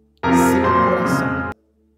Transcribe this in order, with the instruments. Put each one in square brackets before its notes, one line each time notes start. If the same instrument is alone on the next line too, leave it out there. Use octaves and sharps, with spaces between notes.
[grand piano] F2 C3 F3 A#4 A#5
A#2 F#3 C5 C6
F2 C#3 G#3